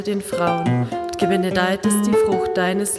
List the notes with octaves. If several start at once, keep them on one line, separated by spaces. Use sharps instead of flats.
C5
G5
B2
F4
F4
G3
G#3
A4
F#4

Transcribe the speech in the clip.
den Frauen, und gebenedeit ist die Frucht deines